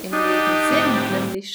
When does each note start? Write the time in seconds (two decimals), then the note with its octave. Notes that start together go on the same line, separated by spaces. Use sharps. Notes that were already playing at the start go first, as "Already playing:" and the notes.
0.13 D4 D#4 G4
0.72 A2 C4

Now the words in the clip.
im Leben sind, nämlich